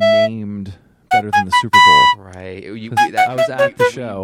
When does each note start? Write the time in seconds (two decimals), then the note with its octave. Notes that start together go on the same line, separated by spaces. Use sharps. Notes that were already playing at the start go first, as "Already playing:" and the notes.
Already playing: E5
1.11 F#5
1.33 G#5
1.52 B5
1.73 B5
2.97 G#5
3.17 F#5
3.38 E5
3.58 C#5
3.80 B4